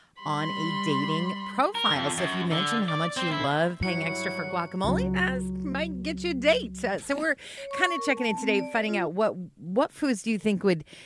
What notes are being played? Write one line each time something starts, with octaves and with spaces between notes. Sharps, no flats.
G3 B5 C6
A#4
F2
F#2
D3
D5
C4
E4
G2 F#3 E4 F#5 C#6 C#7
C#2 F#3
C#5
C#6
A#4
A5
C4
D5
F4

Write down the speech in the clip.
on a dating profile. So if you mention how much you love paying extra for guacamole, that might get you a date. Uh, so we're kind of checking in today, finding out what what foods do you think would